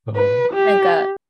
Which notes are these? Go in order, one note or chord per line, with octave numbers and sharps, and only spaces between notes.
B4
G4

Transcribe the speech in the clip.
うん。なんか